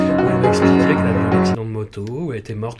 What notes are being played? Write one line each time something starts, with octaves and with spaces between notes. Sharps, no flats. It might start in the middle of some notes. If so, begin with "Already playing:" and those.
Already playing: F#2 D#4
F#1
F#4
F#3
F#1 G#4
F#2
F#1
F#2
F#1
F#3